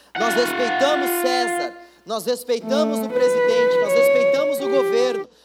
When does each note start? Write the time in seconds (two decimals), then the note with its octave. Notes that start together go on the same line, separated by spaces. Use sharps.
0.16 F4 F#5
2.64 A3
3.13 B4
3.88 C#5
4.61 G4